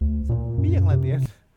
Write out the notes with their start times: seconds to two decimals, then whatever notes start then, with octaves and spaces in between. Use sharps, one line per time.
0.01 D2
0.29 A#2
0.58 F#2
0.91 C3